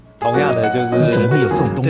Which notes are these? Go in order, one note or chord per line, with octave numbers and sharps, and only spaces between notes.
G#4
G#2 F#3 A#3 C#4 F#4
D#5
F#5
F#5
B2 F#3 A#3 C#4 D#5
B4
F#4
A#4
D#2 C#3 F#3 A#3 G#4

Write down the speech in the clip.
同样的就是你怎么会有这种东西？